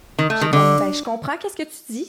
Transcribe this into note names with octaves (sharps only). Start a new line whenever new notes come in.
D#3
A3
D#3
D3